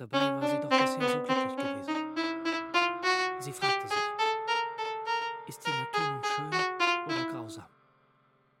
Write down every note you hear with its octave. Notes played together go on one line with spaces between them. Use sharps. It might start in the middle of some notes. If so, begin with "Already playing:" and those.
C#4
D4
C4
B3
C4
C#4
D#4
E4
E4
F4
F#4
G4
G#4
A4
A#4
A4
A#4
A#4
G#4
G#4
F#4
F4
E4